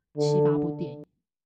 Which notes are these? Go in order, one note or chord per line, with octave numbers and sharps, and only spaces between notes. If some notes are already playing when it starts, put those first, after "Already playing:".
D3